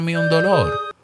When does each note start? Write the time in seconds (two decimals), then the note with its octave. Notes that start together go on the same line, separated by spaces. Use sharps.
0.14 D5 G6
0.51 G#4 D#6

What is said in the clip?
mí un dolor,